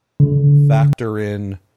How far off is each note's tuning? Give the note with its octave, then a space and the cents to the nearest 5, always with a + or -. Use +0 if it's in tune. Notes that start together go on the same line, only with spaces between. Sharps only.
D3 -35